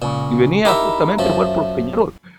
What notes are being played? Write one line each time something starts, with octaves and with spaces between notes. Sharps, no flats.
C#2 A#2 C#3
D#4 E4 G4 A#4 E5
F#2 F3 E5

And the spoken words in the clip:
y venía justamente a jugar por Peñarol,